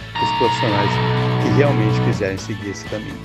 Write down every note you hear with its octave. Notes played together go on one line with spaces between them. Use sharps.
B1 A#5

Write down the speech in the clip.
os profissionais que realmente quiserem seguir esse caminho.